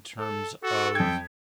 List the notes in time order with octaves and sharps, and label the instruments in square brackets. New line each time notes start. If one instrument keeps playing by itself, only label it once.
[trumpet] A4
[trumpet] F#4 [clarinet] A4
[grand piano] F2 G#6 [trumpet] G5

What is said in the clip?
terms of